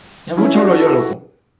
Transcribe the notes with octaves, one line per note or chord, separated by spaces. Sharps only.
C#4 E4
D4 F#4
F#4 A4
E4
F#4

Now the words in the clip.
Ya mucho hablo yo, loco.